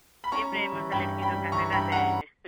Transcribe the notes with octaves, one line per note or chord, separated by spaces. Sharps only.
B5
C#4 A#5 C#6
G3
E3
G2 G5 B5
C#4
G5 B5
G3
E3 A#5 C#6
C#6
G2 G5 B5
C#4 F#5 A#5